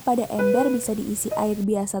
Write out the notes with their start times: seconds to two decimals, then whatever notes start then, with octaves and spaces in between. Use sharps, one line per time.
0.39 B4
1.31 D#5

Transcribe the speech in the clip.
pada ember bisa diisi air biasa